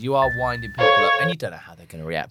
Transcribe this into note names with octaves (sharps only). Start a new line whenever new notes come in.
C2 A6
A4 C5 C#5 F5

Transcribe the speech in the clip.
You are winding people up, and you don't know how they're going to react.